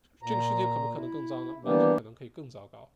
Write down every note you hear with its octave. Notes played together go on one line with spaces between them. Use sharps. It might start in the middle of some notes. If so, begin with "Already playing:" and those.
A#2 A#5
E4
E3 G3 A#3 B3 D4 G4